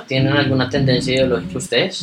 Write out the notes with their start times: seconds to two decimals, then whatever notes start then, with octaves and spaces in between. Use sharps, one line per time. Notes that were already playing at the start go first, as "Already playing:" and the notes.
0.19 A#1 D#4
0.46 G2 C4
0.75 C2 E3
0.96 F2 D4
1.20 F2 F3
1.44 F#3